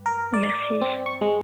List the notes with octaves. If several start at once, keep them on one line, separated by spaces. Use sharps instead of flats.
A#4
D5
C4
C#6
G#3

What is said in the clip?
Merci.